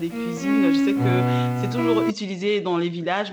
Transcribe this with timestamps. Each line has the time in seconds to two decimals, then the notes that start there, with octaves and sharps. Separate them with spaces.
0.10 A#3
0.40 C#4
0.97 B2
1.76 E4